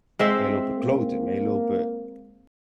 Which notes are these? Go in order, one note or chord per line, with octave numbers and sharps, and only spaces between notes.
G#3 C4 E5
A#3